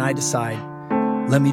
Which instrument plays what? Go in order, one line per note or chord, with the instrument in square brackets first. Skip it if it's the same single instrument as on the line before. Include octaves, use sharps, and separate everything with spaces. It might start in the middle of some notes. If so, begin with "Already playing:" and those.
Already playing: [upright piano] D3 F3
A3 C4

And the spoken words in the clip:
I decide, let me